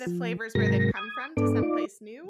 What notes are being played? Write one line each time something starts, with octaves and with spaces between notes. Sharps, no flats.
F3
G#2 C3 F#3 G#3 A#4 A#6
D#6 G#6
G#2 B3 D4 A4 D6
D#4 F4 D5 D6